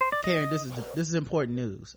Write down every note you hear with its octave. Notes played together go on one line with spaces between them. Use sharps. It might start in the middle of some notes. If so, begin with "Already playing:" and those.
C5
D5
D#5